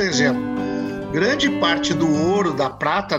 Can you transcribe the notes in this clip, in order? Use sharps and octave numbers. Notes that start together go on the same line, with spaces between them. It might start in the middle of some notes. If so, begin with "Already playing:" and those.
B3
D3
G3
G3
G3
C#5
D4
C#5
F#3
F#3
G4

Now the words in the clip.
exemplo, grande parte do ouro, da prata